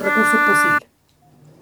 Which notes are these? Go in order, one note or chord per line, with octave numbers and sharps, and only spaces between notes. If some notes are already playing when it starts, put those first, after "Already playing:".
D4